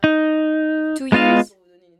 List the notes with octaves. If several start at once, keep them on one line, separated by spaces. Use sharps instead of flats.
D#4
G#3 B3 F4 D#5 F5